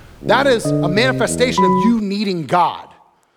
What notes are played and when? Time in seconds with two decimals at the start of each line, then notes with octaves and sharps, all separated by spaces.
0.22 C#2
0.65 D3 D#5
0.96 C3
1.26 E2
1.58 F#3 B5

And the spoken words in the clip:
that is a manifestation of you needing God.